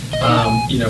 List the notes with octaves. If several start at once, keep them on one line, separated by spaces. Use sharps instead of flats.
D#5
C5
D#4
A5
G#5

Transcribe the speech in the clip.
Um, you know,